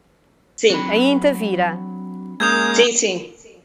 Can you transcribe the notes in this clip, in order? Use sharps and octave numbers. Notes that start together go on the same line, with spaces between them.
F#3 C4 D4 B5
G#3 A#3 C#4 A#4 D#6 E6 G6 G#6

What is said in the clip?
Sim. Aí em Tavira? Sim, sim.